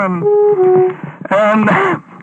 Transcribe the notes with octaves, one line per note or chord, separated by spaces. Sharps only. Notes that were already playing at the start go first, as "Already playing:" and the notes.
G#4
F#4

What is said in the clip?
And, and